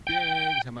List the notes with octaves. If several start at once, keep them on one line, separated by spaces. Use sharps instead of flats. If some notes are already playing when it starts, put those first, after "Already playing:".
G5